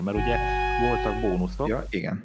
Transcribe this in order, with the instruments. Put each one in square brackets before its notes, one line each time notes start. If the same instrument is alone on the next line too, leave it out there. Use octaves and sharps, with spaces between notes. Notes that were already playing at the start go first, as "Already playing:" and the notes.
[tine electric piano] G1 [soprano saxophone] F#4 [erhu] G#5